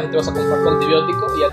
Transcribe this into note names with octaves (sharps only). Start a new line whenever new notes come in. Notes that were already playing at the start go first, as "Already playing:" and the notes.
Already playing: C#3 F#3 C#4 F#4 B4
A4
G4